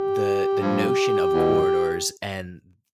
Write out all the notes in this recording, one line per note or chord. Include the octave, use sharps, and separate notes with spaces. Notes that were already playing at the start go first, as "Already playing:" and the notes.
Already playing: G4
G2 F3
E2 B2